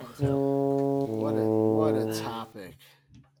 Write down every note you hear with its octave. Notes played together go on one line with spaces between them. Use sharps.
C#3
A2